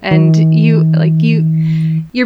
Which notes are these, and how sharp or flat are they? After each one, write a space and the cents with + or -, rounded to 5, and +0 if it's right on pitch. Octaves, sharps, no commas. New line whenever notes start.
D#3 +45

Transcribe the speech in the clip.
And you like you you're